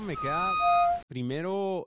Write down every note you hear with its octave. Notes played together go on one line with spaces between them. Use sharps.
D#6
F5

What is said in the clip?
me queda primero